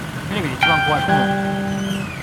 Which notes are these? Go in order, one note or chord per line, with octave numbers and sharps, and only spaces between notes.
G5 F6
G3 F#6 G#6